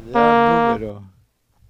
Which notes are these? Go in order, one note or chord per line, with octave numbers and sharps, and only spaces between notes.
A#3